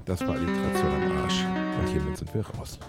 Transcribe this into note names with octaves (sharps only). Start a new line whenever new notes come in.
C4
G3
F#4
F#3
F#3
D#4
F#3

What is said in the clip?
Das war Alliteration am Arsch. Und hiermit sind wir raus.